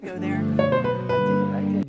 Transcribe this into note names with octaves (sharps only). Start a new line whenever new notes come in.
G2 D3 F3 A3 D4
B2 F#3 B3 C#5
C5
B4
G2 D3 G3 A#3 B4